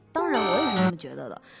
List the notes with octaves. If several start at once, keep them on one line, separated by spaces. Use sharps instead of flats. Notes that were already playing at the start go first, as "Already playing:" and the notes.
G4 A5
D4 D#4 A4 F#5 G5
G#2 F#3